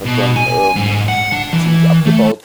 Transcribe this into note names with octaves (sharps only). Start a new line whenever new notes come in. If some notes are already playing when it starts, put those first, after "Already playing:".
B2
G#5
G#2
F#5
D4
E3
A3